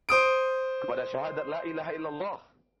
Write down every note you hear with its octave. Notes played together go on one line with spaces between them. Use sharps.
C5 D#6 D7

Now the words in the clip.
kepada syahadat la ilaha illallah